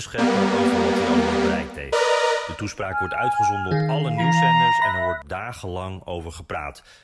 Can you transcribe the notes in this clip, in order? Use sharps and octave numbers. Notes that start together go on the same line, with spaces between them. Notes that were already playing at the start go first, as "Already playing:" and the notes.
G3 A#3 B3
A#4 B4 D5 D#5 A#5
G#5 F6
D#3 G#4 F5
E3 A#5
E5 B5 F#6 A#6